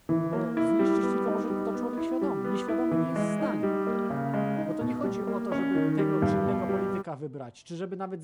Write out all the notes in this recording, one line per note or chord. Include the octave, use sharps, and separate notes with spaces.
E3
A#3
E4
G3
B3
D#4
G3
B3
E4
G3
B3
E4
E3
G#3
D#4
G3
A#3
C#3
G#3
D#4
B2
G3
A#3
C#4
D#3
G3
G2
B2
G3